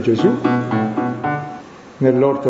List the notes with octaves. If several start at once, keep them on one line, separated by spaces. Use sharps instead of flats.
B2
B2
A2
B2
D3